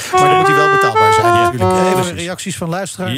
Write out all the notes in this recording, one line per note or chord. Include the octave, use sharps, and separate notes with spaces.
F#4
G4
A4
F4
F#3